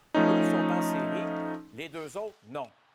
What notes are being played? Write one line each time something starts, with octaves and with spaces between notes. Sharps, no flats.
F3 A3 C#4 D#4